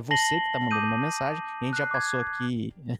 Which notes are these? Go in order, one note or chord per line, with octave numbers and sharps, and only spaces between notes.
A5 A#6 C7 F#7 G7
D6 D#6 G6 D#7
F#6 C7
D6 G#6